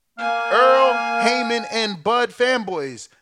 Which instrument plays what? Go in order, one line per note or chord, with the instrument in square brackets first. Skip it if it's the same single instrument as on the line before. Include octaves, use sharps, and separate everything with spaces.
[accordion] A#3 [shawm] F5 [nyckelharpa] G#5